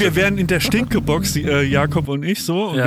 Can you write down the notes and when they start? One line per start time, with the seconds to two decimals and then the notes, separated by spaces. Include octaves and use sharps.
0.10 F1 F2 D3
0.90 F1 F2 D3 A#3
1.07 A3
1.18 G3
1.44 F3
1.71 F1 F2 D3 G3